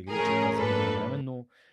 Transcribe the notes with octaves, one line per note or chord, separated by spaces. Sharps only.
A2 F3 A3 C#4 G#4 A#4
G#2 F3 A#3 D4 A4 B4